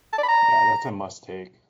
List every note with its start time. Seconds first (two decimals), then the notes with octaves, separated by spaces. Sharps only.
0.13 A5
0.18 D5
0.23 B5
0.28 A#5